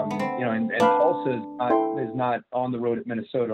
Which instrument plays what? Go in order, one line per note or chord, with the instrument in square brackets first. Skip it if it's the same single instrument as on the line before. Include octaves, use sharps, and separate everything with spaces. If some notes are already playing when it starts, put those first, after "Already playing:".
Already playing: [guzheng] D3 A3
B3
C4
[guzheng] D4 [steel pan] B4 F5 B5
[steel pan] E4 A4 E5 G5 C6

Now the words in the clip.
Um, you know, and, and Tulsa is not is not on the road at Minnesota